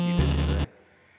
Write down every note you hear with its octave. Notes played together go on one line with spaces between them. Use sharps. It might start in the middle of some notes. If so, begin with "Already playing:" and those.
Already playing: F3
D2 C#3